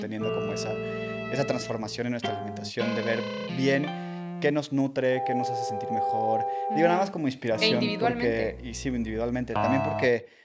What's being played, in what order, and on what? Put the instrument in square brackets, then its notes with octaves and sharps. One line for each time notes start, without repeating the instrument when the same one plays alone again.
[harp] A#1 D6 [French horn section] G3 A3 [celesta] A4 F7 [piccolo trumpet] E5
[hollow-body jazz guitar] G#2 G4 F5
[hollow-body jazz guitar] G#3 [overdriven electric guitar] B4 C5
[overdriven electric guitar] F3
[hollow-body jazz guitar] D5 G5
[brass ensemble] G4 G#4 B4 E5 G5
[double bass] F3 D#4
B1
[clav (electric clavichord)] G#2 [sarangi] E5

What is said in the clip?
teniendo como esa, esa transformación en nuestra alimentación de ver bien qué nos nutre, qué nos hace sentir mejor. Digo, nada más Ujú. como E inspiración. Porque, individualmente. y sí, individualmente. También porque